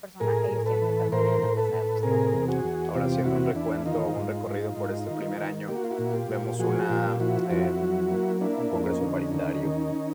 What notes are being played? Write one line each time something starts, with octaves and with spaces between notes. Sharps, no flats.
A2 G#4 A#4
A2
A4 B4
E3
A2 A#4 C5
A2
A4 B4
A2
C3 G#4 A#4
E2
F#4 G#4
E2
C3 F4 G4
E2 E4 F#4
E2 D4 E4
D#3 D#4 F4
G#2
G#2
G#2
D#3
D#3
A#3 G4
F#4
F4
E4 F#4
A#2
F4 G4
A#2
F3 F#4 G#4
A#2 F4 G4
F3 E4 F#4
F2 E4 F#4
F#3
A#3
A#3 D4 E4
F2
C#4 D#4
D3
D#2
D#3